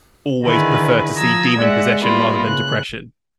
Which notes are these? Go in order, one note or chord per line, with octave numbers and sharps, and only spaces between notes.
D3 D#3 E4 G#4 B4
F3 A5 A#5 D#6 E6 G#6
G#3 D5 E5 F#5
G3 A#3 B3 E4 F4
C#3 F#6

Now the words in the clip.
always prefer to see demon possession rather than depression